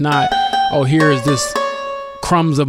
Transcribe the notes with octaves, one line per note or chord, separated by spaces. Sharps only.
F#5
G5
G5
C#5
D5
C#5